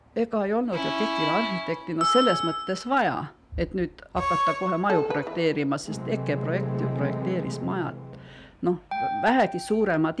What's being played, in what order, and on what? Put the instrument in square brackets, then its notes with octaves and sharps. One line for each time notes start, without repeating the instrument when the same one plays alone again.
[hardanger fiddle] C#4 E4
[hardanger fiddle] G#4 [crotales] E6
[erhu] C#5
[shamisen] A4
B4
E3
[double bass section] C3 E3 F#3 G#3 A3 C4
[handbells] G5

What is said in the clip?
ega ei olnud ju KEK-il arhitekti no selles mõttes vaja, et nüüd hakata kohe maju projekteerima, sest EKE projekt ju projekteeris majad noh, vähegi suuremad